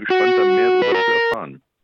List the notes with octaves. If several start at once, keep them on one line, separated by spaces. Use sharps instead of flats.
F#4
B4
A#4